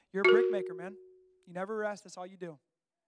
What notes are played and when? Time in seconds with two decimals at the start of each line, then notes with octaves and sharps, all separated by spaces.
0.25 F#4 A#4